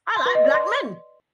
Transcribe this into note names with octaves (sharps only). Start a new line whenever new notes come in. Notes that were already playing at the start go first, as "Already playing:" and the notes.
C6
B4
D#5
D5
C6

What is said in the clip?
I like black men.